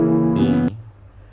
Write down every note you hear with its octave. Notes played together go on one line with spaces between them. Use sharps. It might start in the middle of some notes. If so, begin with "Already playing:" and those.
Already playing: C#3 E3 A#3 E4
B3 C#4